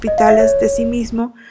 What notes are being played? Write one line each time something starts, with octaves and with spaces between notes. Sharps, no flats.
D#5
F5
E5
C#5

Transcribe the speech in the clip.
vitales de sí mismo